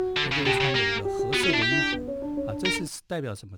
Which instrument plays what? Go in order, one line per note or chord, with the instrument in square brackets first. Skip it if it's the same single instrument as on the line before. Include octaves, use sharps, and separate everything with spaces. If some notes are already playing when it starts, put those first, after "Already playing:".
Already playing: [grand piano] F#4
[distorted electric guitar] D3
C#3
[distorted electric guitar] B2 [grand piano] G4
[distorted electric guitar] C#3
A#3
[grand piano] G4
G4
[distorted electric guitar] B3 [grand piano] F#4
[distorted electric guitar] C#4
[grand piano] E4
[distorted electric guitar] D4
G4
[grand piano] E4
D4
B3
C#4
D4
C#4
D4
[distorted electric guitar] A#4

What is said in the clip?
他就是穿着一个褐色的衣服啊，这是代表什么？